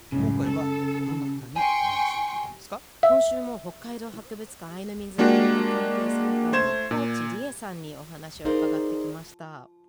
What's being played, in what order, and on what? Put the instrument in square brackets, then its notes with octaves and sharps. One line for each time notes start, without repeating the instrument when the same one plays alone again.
[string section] C#2 F#2 A2 [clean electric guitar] C#3
[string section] A4
[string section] G5 C6 C#6 [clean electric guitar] G#5
[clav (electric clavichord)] E5
[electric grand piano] G#3 A#3 D4 F#4 G4
A3 C5 G#6 E7
A#2
[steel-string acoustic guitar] D#4 G#4 A#4 C5 D5 F5